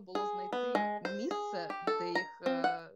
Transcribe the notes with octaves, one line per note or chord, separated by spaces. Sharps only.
G#4
B3
G#3
C5
G#4
G4
A4
A#5
C4
F#5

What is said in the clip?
було знайти місце, де їх е,